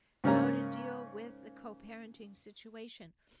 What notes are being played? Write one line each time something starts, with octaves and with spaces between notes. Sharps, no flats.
G#2 C#3 A#3 C#4 A#5